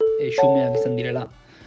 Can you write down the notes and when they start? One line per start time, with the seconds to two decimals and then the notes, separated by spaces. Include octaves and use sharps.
0.01 A4
0.38 C#5 F#5 A5
0.75 A4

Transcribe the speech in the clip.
xumeak izan direla.